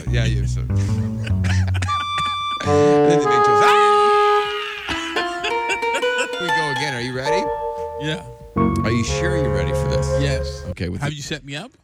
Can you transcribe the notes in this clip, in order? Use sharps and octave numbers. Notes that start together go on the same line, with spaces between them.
B1
G2
A2
F#2
D6
D3
G#4
E4
F4
A#4
A#4
B4
F5
A5
G#5
A#4 D5 A5
C#2 F#2 A#3 E4 C#6
D2 C#3 C5